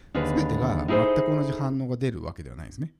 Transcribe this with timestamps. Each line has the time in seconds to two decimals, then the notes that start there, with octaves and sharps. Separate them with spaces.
0.14 D#2 D3 G#4 B4
0.88 D#4 E4 G#4 A4 C5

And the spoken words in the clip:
全てが全く同じ反応が出るわけではないですね。